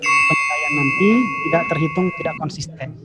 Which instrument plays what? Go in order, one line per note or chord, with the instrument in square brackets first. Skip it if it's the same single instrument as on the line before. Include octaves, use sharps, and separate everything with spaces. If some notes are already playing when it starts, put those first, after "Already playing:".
[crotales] C#6 C7 C#7 E7 F7